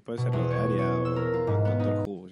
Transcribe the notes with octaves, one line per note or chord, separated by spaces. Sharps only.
B2
E2
C#5
C#5
E6
A#4
F4
G#2
B3
D#4